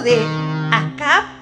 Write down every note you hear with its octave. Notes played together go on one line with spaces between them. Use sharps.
D#3